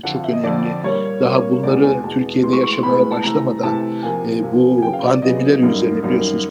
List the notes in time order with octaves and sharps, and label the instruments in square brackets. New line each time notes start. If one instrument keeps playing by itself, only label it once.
[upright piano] F2 D3 F3 F#5
F5
E5
D#5
F2 D3 F3 D5
A#2 G3 A#3 C#5
A#2 G3 A#3
E2 B2 G#3 D5
G#5
E2 B2 G#3 A5
A2 E3 G#3 B3 C6
C#6
C#6
C6
A2 E3 G#3 B3 B5
A5
C3 E3 A3 A#5
C3 E3 A3 A5
C3 F3 A#3 G#5
C3 F3 A#3
G#5
C#3 F#3 B3 G5
F5
D5
D5
C#3 F#3 B3 D#5
F#2 D#3 G3 A#3
F#2 D#3 G3 A#3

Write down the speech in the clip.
çok önemli daha bunları Türkiye'de yaşamaya başlamadan e, bu pandemiler üzerine biliyorsunuz